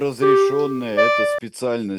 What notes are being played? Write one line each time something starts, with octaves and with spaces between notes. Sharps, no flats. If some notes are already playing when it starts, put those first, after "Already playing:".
G4
D5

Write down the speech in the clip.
разрешенное, это специально